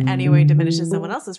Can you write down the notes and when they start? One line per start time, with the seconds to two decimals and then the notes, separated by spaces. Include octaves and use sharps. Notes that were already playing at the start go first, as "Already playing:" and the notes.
Already playing: C3
0.25 D3
0.59 E3
0.91 G3